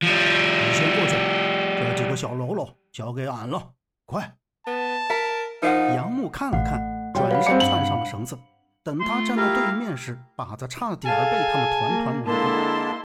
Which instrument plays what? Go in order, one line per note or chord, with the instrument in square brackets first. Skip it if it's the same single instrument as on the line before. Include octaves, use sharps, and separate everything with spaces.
[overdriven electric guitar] F3 G3
[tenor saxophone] B3 [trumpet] A5
[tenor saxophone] A#4 [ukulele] E5 A#5
[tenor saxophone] F3 [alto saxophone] D#4 [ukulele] A#4 F5 F#5
[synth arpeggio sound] A1 F5 C7 [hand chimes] A3 F#5
[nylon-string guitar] F#3 G3 [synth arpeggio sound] F5 G5 C6
[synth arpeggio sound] B4 A6 [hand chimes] F5 F#5 B5
[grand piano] C4 C#7 [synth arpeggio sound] D5 G#5 D6
[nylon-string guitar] G2 [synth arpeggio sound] C7 [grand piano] F#7
[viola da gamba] A3 F4 [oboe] C6
[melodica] E4 A#4 [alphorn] G4 [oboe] F5
[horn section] G#4 G#5 A5 [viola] A4 F5
[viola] A#3
[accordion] D3 G#3 A5 [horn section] A#3 [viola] E4 C6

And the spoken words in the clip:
：“你先过去，这几个小喽啰交给俺了，快！”杨木看了看，转身窜上了绳子。等他站到对面时，靶子差点被他们团团围攻。